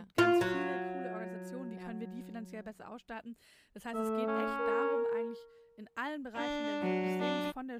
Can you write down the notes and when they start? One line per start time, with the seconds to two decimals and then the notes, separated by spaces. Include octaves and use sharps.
0.18 F4
0.41 F#3
3.94 A3 E5
4.28 C#4
4.60 A#4
6.36 D4
6.82 F#3
7.20 D4